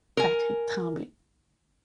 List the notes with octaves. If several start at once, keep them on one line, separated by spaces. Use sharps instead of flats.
A#4 G#5